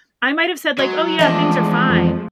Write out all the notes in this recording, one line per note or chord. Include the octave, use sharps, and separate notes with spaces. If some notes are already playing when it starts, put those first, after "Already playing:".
F#3 G#3
E2 F3 G#3 A3 D4 D#5 E5
F2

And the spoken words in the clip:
I might have said, like, Oh, yeah, things are fine.